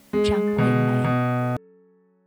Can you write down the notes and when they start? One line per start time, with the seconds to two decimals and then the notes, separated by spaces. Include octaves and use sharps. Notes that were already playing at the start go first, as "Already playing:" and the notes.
0.13 G#3
0.58 B2
1.04 B2